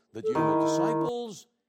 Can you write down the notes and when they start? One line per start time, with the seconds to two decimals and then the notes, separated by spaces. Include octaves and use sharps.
0.24 A4
0.35 D#3 E4